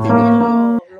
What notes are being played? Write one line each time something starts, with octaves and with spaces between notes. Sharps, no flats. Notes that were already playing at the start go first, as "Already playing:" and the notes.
Already playing: A2
A#3
A#3